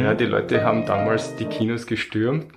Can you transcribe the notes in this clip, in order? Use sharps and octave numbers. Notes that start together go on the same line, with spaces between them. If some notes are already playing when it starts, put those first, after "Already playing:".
F2 C3 F3
F2 D3 G3 D#5
F5
C3 D#3 A3 D#4 D#5
D#3 A3 D4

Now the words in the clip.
Ja, die Leute haben damals die Kinos gestürmt.